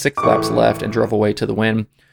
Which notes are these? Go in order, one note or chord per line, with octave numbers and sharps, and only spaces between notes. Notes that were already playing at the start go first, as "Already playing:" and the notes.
D6
A2 E3 A3 C#6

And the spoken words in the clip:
six laps left and drove away to the win.